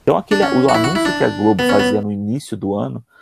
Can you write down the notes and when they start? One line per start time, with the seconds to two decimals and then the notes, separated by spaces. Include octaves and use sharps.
0.31 D4
0.42 C#4
0.69 F#4
0.74 E4
0.84 F#4
0.95 E4
1.05 D4
1.59 B3
1.69 C#4
1.79 B3